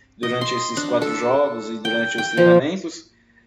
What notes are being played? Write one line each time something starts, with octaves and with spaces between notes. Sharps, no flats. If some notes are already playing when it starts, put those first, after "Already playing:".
D#5
C6
D4
A4
G5
G5
F3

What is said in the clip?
durante esses quatro jogos e durante os treinamentos,